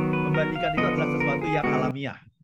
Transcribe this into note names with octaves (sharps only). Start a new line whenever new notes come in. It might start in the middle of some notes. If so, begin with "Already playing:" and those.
Already playing: D#3 F#3 B3
B4
A#4
F5
D3 F3 B3 D#5
D5
A#4
G#4
D3 G#3 B3 F#4